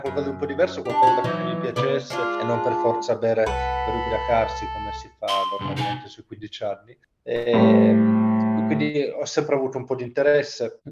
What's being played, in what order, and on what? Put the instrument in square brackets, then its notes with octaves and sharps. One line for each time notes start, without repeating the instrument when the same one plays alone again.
[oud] F#2
D4 G4
C#4 F#4
E3 F#3 D#4
C#3 B3 D5
[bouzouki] G#3 D4 F4
[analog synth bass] C2 [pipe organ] A4 [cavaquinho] B4 F#5 [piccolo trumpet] B5
[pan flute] C6
[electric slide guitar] G2 C#3
[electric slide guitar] B2 A4 G#5 [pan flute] D#4
[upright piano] A2 G3 C5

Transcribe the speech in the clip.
qualcosa di un po' diverso, qualcosa che mi piacesse e non per forza bere per ubriacarsi come si fa normalmente sui 15 anni. E, quindi ho sempre avuto un po' di interesse.